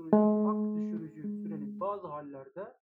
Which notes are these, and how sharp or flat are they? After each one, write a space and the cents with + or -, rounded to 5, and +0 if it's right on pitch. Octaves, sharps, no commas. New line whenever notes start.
G#3 +35
G#3 +0